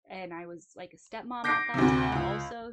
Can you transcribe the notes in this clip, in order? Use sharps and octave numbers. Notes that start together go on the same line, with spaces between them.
D6 G6 A#6 C7 D7
D2 C3
C#2